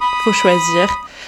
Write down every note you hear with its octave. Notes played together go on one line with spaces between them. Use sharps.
B5 D#6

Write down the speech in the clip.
faut choisir.